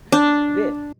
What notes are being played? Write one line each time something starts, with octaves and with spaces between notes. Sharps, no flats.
D4